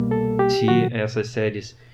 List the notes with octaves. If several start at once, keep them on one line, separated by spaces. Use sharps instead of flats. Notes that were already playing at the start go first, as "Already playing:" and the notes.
Already playing: C2 B2 G3 A#3
A4
G4
D#3 F#3 F#4